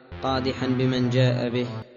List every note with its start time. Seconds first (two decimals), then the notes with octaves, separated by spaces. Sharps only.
0.12 F2
0.34 A2
0.57 B2
0.80 C3
1.03 B2
1.50 A2